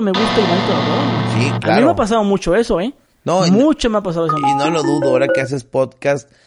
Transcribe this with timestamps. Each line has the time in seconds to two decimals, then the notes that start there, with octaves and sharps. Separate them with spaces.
0.15 A#2 F#3 A3 B3
4.29 D#6
4.43 G#5
4.65 D#4
4.84 E4
5.02 C#5
5.29 C5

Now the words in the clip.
me gusta y van y te lo roban, güey. Sí, A mí claro. me ha pasado mucho eso, ¿eh? No, mucho me ha pasado eso. Y no lo dudo, ahora que haces podcast